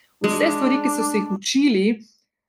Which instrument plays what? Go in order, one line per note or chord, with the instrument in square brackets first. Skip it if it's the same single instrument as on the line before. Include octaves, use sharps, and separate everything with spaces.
[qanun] G#3 [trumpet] D4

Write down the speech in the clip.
vse stvari, ki so se jih učili,